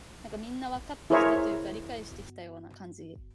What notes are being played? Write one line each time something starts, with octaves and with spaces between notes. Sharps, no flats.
E4 G#4 A#4 C5 C#5 E5